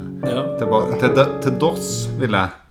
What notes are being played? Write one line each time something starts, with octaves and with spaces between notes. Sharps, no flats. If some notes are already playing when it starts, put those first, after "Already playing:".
Already playing: C#3 F#3
C#3 D5
F#3 A4
C#3 G#4
F#3
A#2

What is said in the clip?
Ja. tilbake, til, til DOS, vil jeg.